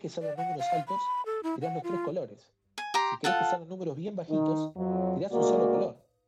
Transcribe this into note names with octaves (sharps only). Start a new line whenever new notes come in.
D5
F#5
F5
B5
A4
E4
F#5
F4
G#5
G4 A#5 C6
F4 A4 F#5 A5
D#3 D#4
F2 F#3
D2 G#3 A#3 F#4 A#4 D5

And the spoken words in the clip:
que salgan números altos, tirás los tres colores. Si querés que salgan números bien bajitos, tirás un solo color.